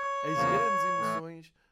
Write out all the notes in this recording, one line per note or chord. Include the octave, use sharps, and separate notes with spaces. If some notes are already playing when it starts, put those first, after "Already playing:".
Already playing: C#5
E2 C#3 F3 A#3
A2 E3 A3